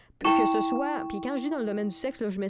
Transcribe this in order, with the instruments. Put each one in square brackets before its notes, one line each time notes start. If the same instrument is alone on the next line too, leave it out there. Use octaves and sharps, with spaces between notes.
[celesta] E4 G5 C#6 E7